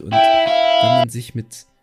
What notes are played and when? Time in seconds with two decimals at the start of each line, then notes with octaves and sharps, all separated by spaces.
0.13 E4 G5
0.47 E4 F5